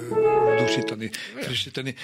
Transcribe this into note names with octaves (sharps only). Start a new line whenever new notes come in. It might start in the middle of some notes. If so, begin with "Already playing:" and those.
Already playing: E4
G#3 A4
G#4
F#4 A4
C#5
E4